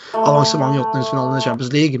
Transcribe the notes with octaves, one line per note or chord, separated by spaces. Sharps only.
A3